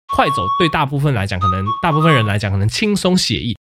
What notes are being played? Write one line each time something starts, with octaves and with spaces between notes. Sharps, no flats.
C#6
C#6
D#6
C#6
C#6
D#6
C#6